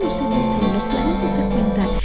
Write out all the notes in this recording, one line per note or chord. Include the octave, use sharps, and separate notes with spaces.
A2 F3 A3
E2 C3 F3 A3
B2 A3 E4 G4
B2 G3 C4 F4 A4
F2 D3 G3
F2 E3 G3
E3 A3 D4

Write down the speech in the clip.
no se dicen, los planes no se cuentan,